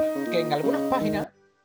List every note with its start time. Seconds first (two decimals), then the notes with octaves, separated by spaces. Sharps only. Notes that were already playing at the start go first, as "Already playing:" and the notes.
Already playing: D#4
0.15 C#3
0.26 A#2
0.63 C#3
0.95 C#3
1.00 D#3